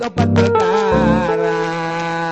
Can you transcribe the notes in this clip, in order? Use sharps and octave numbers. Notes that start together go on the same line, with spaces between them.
G2 E3 G3 A#3
A#4
A4
A4
C2 C3 E3 A3 D4 C5
A4